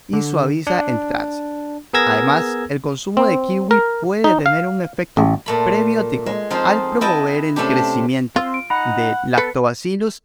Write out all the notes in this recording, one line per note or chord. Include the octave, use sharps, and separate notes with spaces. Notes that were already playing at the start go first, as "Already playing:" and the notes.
D3
D4
B3 G#4 A#4 E6 G#6 A#6
C4
A#4
D#4
F5
A1
A#2 A3 B5
G#3
F3 C4 D#4 F4
E4 B4 D#5 G5 A5
C3 A3 C#4 D4 G4
C4 F4 C6 E6
D7
D#4 F#5 A#5 B5
B3 A4 B4 C#7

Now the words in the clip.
y suaviza el tránsito. Además, el consumo de kiwi puede tener un efecto prebiótico al promover el crecimiento de lactobacillus